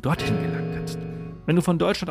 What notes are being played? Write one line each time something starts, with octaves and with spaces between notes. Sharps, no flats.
E2 A#2 D3 D#3 C#4